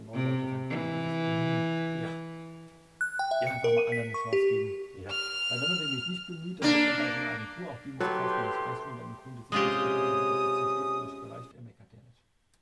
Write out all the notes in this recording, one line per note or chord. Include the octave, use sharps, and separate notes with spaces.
C3
E3
F#6
G5
E5
C#7
A#4
D#7
B6
C#6
G4
F6
A#3 D4
C2 F#3 B3 G4 A4 C6
C3 G#3 C#4 F4 G4 D#6